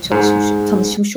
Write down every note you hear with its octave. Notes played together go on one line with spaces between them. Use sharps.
G#2